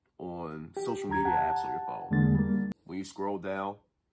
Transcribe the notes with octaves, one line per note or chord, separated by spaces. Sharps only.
G4
D#2 G4 A#5 G#6
F#5 A5
E2 D3 G#3 A#3 A6
G3 A#3